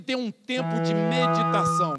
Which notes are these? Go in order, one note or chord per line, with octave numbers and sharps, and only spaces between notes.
E3
D#6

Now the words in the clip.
tem um tempo de meditação?